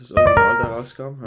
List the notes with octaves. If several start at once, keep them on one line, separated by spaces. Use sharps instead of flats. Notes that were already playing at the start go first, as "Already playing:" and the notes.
D#5
D5
A#4